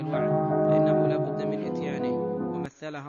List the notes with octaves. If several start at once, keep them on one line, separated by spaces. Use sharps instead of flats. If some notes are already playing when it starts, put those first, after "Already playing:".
Already playing: D#3
G#3 D#4 F#4
D#3
G#3 D#4 F#4
D#3
G#3 D#4 F#4
D#3
G#3 D#4 F#4
G#2
F3 B3
G#2
F3 B3
G#2
F3 B3